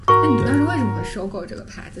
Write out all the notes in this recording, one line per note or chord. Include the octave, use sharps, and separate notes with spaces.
G#2 F#4 A#4 A#5 C#6